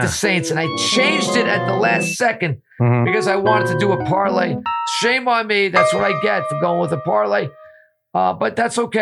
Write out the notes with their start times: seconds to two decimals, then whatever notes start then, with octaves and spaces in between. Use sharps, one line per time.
0.24 E4 B4
0.63 G2 A#2 C#6
0.92 F3 F#3 G#3 B3 G4
1.27 G#3 C#5 C6 D#6
1.54 B2 F5 A6
1.82 E3 G3 E7
3.07 F#4
3.45 A#2 F#4 C5 B5 G6
4.00 D#4 F#5
4.25 G#3 B3
4.66 A#5 E6
5.76 D#5 D6 C7